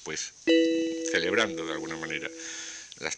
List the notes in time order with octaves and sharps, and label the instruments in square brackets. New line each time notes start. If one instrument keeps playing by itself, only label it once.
[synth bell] E4 B4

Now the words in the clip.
pues celebrando de alguna manera las